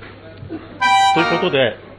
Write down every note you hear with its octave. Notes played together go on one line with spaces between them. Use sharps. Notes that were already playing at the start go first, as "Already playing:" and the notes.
G5 B5
A#3 D#4 F#4 A#4